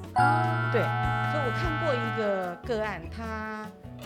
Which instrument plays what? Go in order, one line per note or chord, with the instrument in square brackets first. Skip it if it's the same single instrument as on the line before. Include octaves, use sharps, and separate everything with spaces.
[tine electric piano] A#2 B5 [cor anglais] A3 [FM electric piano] F#5 G#5 F6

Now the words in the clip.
啊。哦、对，所以我看过一个个案，她